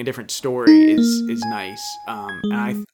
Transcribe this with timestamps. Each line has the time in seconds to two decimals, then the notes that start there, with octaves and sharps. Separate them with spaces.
0.67 D#4
0.98 A#3
1.42 G#5
2.29 G#6
2.44 G#3